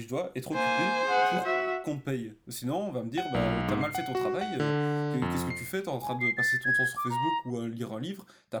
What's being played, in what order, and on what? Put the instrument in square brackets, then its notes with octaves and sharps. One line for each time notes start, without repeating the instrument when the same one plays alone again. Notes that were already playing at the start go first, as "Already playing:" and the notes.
[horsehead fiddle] A#3 G#5 [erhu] C5
[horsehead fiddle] G#4 F#5
F#4 E5
[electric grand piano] F#5
B1
G#2
C7
F#5
F#4
F#5
D3
F2
C7
[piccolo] G#5
C7
A6
G#6
D6
A#5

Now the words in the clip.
je dois être occupé pour qu'on paye. Sinon, on va me dire, bah, t'as mal fait ton travail, euh, qu'est-ce que tu fais? T'es en train de passer ton temps sur Facebook ou à lire un livre, t'as